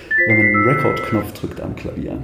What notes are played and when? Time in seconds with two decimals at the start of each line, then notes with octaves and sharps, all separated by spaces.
0.11 A6
0.18 F4 C5 B6
0.30 C7
0.42 B6
0.54 E6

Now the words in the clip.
wenn man den Rekordknopf drückt am Klavier.